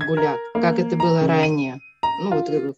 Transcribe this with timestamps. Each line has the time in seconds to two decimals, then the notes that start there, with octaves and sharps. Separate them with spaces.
0.01 G#6
0.17 A#4
0.55 A#3
1.00 A#5
1.21 C#3
1.43 D#7
2.03 A#5
2.31 F4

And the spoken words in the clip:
гуляк, как это было ранее. Ну вот, э,